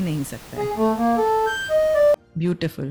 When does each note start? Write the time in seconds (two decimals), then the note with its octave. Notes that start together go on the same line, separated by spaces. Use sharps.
0.57 G#4
0.77 A3
0.97 A#3
1.17 A4
1.46 G6
1.70 D#5
1.94 D5